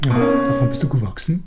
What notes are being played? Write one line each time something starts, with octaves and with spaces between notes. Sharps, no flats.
B2
A#3
C#4